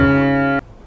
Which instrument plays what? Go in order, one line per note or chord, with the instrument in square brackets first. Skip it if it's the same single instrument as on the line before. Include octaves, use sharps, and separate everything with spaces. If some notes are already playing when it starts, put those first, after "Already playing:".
Already playing: [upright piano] C#3